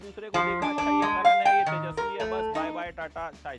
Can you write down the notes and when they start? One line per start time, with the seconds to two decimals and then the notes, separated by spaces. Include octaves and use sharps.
0.34 F3
0.62 D4
0.78 D4
1.02 G#3
1.25 F5
1.45 G5
1.66 D#3
1.97 A#4
2.20 A3
2.55 D#4